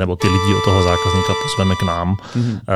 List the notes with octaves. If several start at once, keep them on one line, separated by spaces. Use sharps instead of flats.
A4 B5 D6